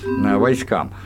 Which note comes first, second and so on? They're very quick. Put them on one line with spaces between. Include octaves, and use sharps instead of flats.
G4 B3 C4